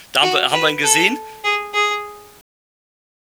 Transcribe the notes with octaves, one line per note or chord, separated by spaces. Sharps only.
F#4
B4
A4
G#4
G#4